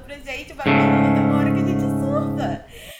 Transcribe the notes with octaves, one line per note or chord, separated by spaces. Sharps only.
G#2 C#3 A3